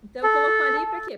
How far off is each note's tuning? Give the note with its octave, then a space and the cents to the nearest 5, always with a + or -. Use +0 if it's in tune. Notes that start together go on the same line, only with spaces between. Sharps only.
A4 -15